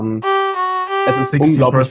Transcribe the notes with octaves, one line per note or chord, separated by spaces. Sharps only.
G4
F#4
G4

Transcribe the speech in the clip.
ähm, es ist 60 unglaublich.